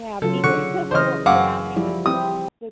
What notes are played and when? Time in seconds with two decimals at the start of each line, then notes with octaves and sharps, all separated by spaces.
0.22 C#3 F#3 F4 A4
0.44 D3 C#6 F#6 C#7
0.91 C#3 E3 C5 D#5 F6
1.26 F#2 F5 F#5 D6
1.76 F3 G3 E4
2.06 C4 E4 G4 D#6